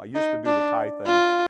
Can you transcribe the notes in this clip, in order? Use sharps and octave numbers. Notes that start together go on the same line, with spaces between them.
D#4
D4
F4